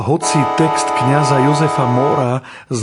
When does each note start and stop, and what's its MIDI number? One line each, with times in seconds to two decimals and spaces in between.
0.22 2.21 62
0.22 2.21 64
0.22 2.21 68
0.22 2.21 69
0.22 2.21 75
0.22 2.21 78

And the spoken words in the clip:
hoci text kňaza Jozefa Mora z